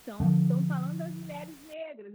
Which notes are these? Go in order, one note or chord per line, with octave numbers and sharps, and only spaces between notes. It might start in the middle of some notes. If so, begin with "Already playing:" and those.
D3 F3